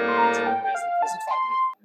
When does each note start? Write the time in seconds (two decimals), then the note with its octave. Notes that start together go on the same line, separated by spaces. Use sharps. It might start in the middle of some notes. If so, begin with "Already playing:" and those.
Already playing: A2 G3 A#3
0.08 C6
0.18 A#5
0.36 A5
0.47 G5
0.64 G5
0.75 F5
1.02 A5
1.31 C6
1.51 C6